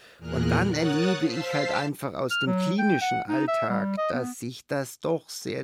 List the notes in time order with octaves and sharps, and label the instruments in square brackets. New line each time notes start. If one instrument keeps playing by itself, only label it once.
[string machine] E2 A#2 G#4 A#4 F6 F#6
A#4 C#5 F#5 D#6 F#6 A6
C5 F5 A5 E6 B6 C7
[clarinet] F6
F#3
G5
F#5
D#4
E5
G3
D#5
B3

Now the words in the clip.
Und dann erlebe ich halt einfach aus dem klinischen Alltag, dass sich das doch sehr